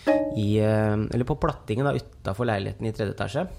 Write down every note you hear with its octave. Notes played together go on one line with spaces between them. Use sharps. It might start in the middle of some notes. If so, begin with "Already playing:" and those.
D4 D#4 C#5 D#5 G#5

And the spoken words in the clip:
i eh, Eller på plattingen utafor leiligheten i tredje etasje.